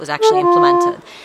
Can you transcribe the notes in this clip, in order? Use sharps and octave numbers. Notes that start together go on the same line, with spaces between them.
A4
F#4
F4